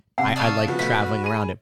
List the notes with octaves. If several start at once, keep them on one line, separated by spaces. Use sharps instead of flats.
C3 F#5
D4 C#5 F5 A5 D#6 E6
C#3 F3 B3 F#4
B1 A3 B4 B5
G#4 D#7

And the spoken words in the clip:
I, I like traveling around it.